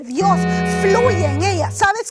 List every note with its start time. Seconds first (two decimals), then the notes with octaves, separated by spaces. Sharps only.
0.21 E2 F3 G#3 F#4
1.04 G2